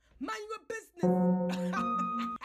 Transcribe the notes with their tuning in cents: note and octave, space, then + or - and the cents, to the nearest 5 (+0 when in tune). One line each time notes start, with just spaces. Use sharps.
F#3 -25 C5 -5
A#3 +0 D#6 +0